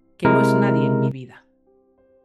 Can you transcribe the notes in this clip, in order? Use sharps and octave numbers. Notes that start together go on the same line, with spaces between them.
C3 G#3 E4 A#4